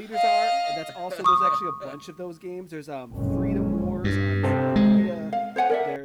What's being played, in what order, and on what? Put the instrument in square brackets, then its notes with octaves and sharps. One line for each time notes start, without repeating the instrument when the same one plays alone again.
[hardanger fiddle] D#5 F5
[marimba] C#6 D#6
[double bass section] F#1 F2 A#2 D3 G#3 C#4
[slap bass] G2
[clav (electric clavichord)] C3 C4 A4
[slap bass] G#3
[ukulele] F5
C5 C#5 F#5 G#5
A#4 D5 E5